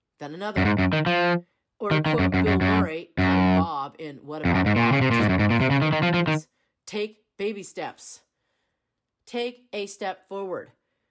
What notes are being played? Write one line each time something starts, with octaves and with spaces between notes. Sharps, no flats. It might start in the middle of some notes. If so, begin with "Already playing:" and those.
F#2
G#2
F#2
D#3
F3
D#3
D#3
F#2
F#2
F#2
F#2
F#2
F2
F#2
G#2
A#2
C#3
C3
A#2
G#2
F#2
G#2
A#2
C3
C#3
D#3
D#3
F3
F3
D#3